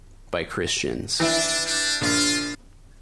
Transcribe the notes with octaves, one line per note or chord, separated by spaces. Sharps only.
E3 D4 E4
G3 D4
A#1 F4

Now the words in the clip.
by Christians.